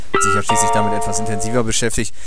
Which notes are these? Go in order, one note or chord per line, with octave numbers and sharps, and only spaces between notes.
G4 E6 F6
A4 C#5 F5 A#5 D6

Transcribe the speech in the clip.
sich ja schließlich damit etwas intensiver beschäftigt.